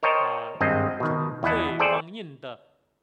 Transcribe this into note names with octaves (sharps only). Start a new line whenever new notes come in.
A#4 C5 C#5 D#5 G5 A5
G#1 G2 G#3 C4 D#5
B2 D#3
E2 E4 D#5 F#5 A5
G#4 A4 C5 D5 G5